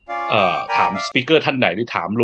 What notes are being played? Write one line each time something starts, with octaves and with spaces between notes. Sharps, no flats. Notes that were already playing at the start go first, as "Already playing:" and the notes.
C#4 F4 D5 F5
G5 C#6 D6
A#4 D5 G5 G#5 A#5 B5
D5 E5 F5